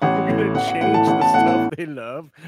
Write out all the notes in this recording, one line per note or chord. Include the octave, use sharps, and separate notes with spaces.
A1 F#5
A2 E3
A1 F#5
F#5
A2 E3 F#5
A5
A1 F#5
A5
A2 E3 F#5
F#5